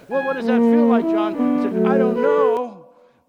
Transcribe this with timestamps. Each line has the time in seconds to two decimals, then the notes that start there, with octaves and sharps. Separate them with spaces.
0.12 G#5
0.44 A#3
1.04 E4
1.36 B3 D4
1.74 F#3 A3
2.18 A4 B4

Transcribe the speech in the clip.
Well, what does that feel like, John? I said, I don't know,